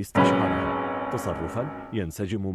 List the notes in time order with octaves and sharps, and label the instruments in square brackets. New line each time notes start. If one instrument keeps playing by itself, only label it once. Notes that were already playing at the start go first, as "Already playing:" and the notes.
[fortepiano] G#1 A#2 F#3 C#4 B4 B5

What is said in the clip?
استشعرها تصرفا ينسجم